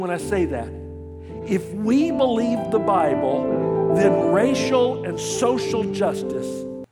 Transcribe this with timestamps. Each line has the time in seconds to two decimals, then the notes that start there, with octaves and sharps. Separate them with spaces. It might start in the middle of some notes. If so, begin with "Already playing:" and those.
Already playing: G4
0.20 E2 D3
1.29 A2 E3 A4
1.84 C4 C5
2.01 E5
2.11 D4 D5
2.38 A2 E3 E4 E5
2.57 G4 G5
2.75 E4 E5
2.93 E4 E5
3.11 D4 D5
3.30 C4 C5
3.43 A4
3.48 A2 E3 G4
3.61 A4
3.75 G4 G5
3.89 E4 E5
4.02 D4 D5
4.21 D4 D5
4.39 C4 C5
4.57 A2 E3 A4
5.12 A4
5.30 G4
5.48 A4
5.66 G2 D3
5.84 G4
6.04 A4
6.21 C4 C5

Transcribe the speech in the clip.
when I say that. If we believe the Bible, then racial and social justice